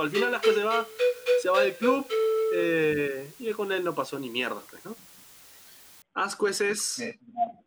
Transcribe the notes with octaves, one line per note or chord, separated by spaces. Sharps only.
G4
A4
A4
B4
B4
C5
B4
A4